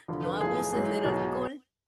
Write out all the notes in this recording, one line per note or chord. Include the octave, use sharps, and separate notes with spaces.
F1 F2 D3 F3
B4
B1 A2 F3 G#4
A1 G#2 F#3
B1 B2 F#3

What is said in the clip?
No abuses del alcohol,